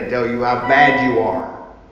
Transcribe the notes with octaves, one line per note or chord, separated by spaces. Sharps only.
C4 B5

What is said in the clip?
and tell you how bad you are.